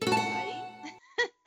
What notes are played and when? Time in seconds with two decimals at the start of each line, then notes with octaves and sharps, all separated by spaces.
0.01 A4
0.07 F#4
0.12 A5
0.17 F#5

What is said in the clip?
Yo empiezo ahí.